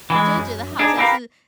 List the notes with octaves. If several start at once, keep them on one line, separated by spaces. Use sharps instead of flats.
E3 G#3
F#2
D4 D#4 G#4
E4 G4 A#4 B4 F5